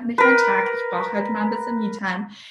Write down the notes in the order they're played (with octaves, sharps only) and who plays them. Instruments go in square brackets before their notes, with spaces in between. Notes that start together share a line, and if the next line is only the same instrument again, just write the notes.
[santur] A#4 B4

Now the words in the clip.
nicht mein Tag, ich brauche heute mal ein bisschen Me-Time.